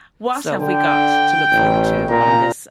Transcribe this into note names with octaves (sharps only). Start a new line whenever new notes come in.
D3 G5
A1
A#2 A#5